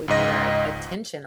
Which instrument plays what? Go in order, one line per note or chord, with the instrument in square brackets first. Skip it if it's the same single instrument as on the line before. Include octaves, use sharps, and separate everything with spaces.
[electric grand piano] C#2 G#2 D#5 A#6